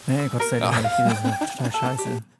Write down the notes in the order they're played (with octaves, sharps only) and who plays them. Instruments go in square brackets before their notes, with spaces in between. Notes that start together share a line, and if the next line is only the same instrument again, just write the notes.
[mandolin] E6
A#4
F5
G5
A4
G4